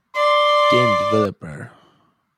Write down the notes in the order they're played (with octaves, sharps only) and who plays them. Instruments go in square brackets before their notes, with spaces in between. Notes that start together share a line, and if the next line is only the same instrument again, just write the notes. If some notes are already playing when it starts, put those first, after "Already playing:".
[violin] D5 [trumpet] C6